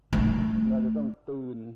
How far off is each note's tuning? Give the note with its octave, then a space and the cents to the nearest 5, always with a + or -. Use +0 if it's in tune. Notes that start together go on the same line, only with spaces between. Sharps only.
A3 +0